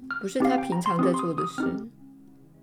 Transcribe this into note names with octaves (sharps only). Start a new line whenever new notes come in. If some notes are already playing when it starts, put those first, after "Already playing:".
Already playing: C4
F6
C4 D#4 G4 F5
G5
A#5
C6
C4 D#4 G4 D#6
C6
D#6
D#6
C4 D#4 G4 F6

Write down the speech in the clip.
不是他平常在做的事，